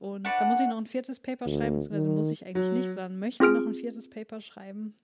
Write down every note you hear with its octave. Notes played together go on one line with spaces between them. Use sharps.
D4 F#4 B4 F#5
D2
D#3
F#3
C4 F4 G#4 F6 D7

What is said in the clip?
Und da muss ich noch ein viertes Paper schreiben, beziehungsweise muss ich eigentlich nicht, sondern möchte noch ein viertes Paper schreiben.